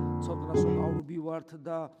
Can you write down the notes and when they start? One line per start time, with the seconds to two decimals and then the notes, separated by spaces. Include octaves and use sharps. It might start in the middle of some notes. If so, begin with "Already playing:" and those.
Already playing: F2 D3 A#3
0.54 F2 D3 F#3 G#4